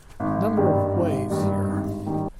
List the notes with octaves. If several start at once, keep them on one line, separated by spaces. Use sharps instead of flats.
G#1
G2 D#3 G3 D4
G#1
G2 D#3 G3 D4
G#1
D#3 G3 D4